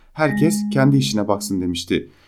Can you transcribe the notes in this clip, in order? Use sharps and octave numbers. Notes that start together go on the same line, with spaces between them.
G#3 A#6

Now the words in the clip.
Herkes kendi işine baksın demişti.